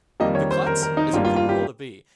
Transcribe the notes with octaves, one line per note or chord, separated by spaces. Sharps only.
F2 D#3 G3 A#3 D#5
C#5
C5
A#4
A#4
D#4
G1 G2 G3 A#3 F4
F4
F4
G4